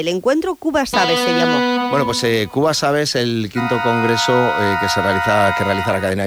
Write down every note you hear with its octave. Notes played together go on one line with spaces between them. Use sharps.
B3
F5 F#5 A#5 B5 D#6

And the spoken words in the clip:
El encuentro Cuba Sabe se llamó. Bueno, pues eh, Cuba Sabes, el quinto congreso eh, que se realiza, que realiza la cadena